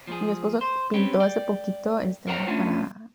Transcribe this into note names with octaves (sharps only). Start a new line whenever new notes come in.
F3 G#4
C5
C4 C#4 G4 B4
D5 G5
A#4 C5 C#5 F#5 G5 A#5
A3 B3 C#4 D4 F4